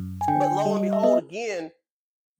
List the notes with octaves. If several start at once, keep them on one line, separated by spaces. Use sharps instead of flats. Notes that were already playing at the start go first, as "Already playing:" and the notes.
Already playing: F#2
G#5
D3 G5
G3 D#5
E5
B3 D#5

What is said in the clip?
but lo and behold, again,